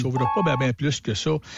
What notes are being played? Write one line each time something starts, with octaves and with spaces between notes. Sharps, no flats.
G#5 A5 C#6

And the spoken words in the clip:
sauveras pas bien ben plus que ça.